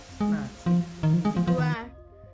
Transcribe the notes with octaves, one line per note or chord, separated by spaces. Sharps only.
G#3
F3
D#3
F3
G#3
F3
F3
D#3